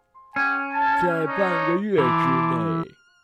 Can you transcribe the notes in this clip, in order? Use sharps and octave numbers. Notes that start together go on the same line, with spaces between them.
C#4 G4 F#5 G#5
A5
D4 D#4 C#5
E3 A5 C6 D6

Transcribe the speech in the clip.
在半个月之内，